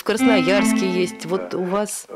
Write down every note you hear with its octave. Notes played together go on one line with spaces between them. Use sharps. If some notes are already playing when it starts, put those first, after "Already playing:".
C4
A3